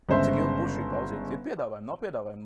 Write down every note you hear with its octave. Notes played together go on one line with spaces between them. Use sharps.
G1 C#3 G#3 C5 E5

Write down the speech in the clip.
Cik ilgi būs šī pauzīte? Ir piedāvājumi, nav piedāvājumi.